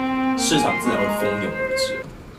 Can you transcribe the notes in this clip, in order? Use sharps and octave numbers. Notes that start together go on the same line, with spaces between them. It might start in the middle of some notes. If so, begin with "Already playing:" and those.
Already playing: C4 G5
A#3 G5
G#5
C6
G#3 C#6
C6
A#5
C5